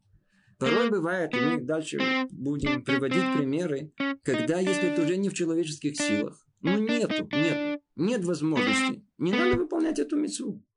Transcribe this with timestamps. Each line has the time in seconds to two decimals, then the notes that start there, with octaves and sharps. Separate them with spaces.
0.66 A#3
1.33 B3
2.00 C4
2.66 D4
2.89 C#4
3.11 C4
4.00 C#4
4.34 D#4
4.67 D4
6.00 D4
6.67 C#4
6.89 D4
7.11 D#4
7.33 D4
8.57 B3
8.67 C4
9.33 B3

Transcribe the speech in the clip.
Порой бывает, и мы дальше будем приводить примеры, когда, если это уже не в человеческих силах, ну нету, нету, нет возможности, не надо выполнять эту мецву.